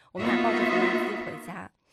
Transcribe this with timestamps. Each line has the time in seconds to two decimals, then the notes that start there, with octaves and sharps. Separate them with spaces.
0.19 A#3 B3 D#4 F4 F#4 E5